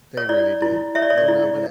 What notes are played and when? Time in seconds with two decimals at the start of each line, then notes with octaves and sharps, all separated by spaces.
0.17 C#5
0.29 E4 D5
0.62 E4
0.95 C#5 E5
1.02 D5
1.10 C#5
1.18 D5
1.28 E4